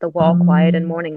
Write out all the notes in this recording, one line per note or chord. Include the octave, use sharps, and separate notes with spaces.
F3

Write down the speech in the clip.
the wall quiet and morning